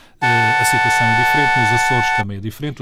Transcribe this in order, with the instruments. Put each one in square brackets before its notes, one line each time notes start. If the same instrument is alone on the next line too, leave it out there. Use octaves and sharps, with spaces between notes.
[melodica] F#5 A5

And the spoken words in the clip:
eh, a situação é diferente, nos Açores também é diferente.